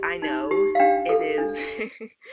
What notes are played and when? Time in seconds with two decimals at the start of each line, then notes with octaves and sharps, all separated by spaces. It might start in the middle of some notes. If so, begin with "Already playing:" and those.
Already playing: G4
0.22 D#4
0.51 G4
0.75 F5
0.80 D4 G5
1.09 A4
1.38 D4